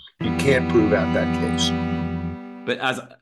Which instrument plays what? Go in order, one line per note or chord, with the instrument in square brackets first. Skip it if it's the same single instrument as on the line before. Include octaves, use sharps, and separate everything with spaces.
[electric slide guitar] F2 E3 [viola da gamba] G3 B3